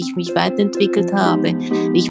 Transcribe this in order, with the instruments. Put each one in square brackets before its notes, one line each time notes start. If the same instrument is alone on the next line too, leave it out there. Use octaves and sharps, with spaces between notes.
[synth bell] C4
F4 C5
C4
F4 C5
F3
G#3 B3 D#4 G4
F3
G#3 B3 D#4 G4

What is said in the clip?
ich mich weiterentwickelt habe, wie ich